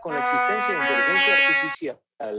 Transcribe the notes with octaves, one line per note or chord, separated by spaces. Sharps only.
B3
C#4
C#4